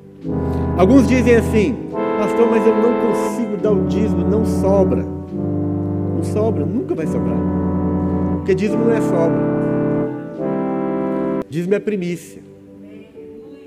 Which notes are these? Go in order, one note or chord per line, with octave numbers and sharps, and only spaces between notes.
E2 C3 D#3 G#3 B3
G#3 B3 E4 A4 C5
F2 D3 F#3
G2 D3 F3
F2 D3 F#3 B3
C3 E3 A3 D4
D#3 G3 C4 E4